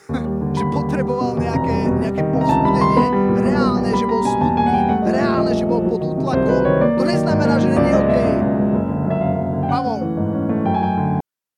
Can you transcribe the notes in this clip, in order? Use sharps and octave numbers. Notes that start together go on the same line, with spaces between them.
D#2
G3
D3
D#2 B5
D#2
G3
G3
B2
E2
F1 A#5
G3
B2
G3
D#3
C3
A#5
C#2 A5
G3 B5
D#3 C6
B3 B5
G3
A#2
B1
B3
G3
A#3 B5
G3 A#5
B2 G#5
E2 A5
A#3 G#5
F#5
G3 G5
A3 F#5
F3 D#5
E5
A#2
A#1 D#5
A3
F3
F#3
D#3
C3
C2 C5
F#3 B4
D#3 C#5
A#3 D5
F#3
D#3
G#2
A#3
F#3
C#2 D5
G#3 D#5
B2 E5
C#2
C#2
G#3
F#1
D3
F#2
E5
F#1 F5
F#1
D3
G5
C#4 F#5
A3
E3
G#2
C#4
A3
F#2 G5
G#5
F#3 G5
D3